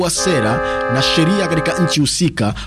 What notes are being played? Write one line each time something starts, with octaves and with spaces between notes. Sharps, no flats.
C4 G#4 C5 D5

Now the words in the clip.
wa sera na sheria katika nchi husika